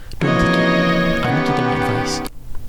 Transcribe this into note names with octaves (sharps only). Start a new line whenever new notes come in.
C#3 E3 F3 A#3 C4 F#4 C#5 D#5
D#3 B3 C#4 G4 F#5